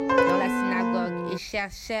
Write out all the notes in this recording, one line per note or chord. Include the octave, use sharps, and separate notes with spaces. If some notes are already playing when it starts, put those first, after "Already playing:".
Already playing: C#4 A4
C5
B4
C5
B3
A#3
F3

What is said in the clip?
dans la synagogue et cherchait